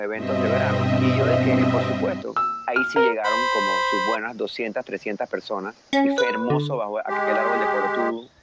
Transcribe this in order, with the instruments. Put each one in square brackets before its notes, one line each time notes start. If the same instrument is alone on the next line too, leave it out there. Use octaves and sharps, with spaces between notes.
[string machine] G2 B2 C4 D#5 E5
[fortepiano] E6
F6
A#4
[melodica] C5 B5
[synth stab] C#4
B4
D3
[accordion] G#3 G4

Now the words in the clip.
eventos de verano. Y yo dije por supuesto, ahí sí llegaron como sus buenas 200, 300 personas y fue hermoso bajo aquel árbol de Corotú